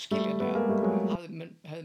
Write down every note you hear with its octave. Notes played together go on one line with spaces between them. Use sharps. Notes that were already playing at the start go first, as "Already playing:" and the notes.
G3 A3
A3 B3
G#3 A#3
G3 A3
F#3 G#3